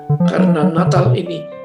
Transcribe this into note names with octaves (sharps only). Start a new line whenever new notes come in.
D3
F3
F#3
F3
F#3
F3
D3
C#3
B2